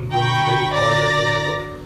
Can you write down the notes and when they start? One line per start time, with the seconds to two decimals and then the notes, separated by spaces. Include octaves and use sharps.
0.14 G5 A#5 B5 C#6
0.74 D5 A#5 A#6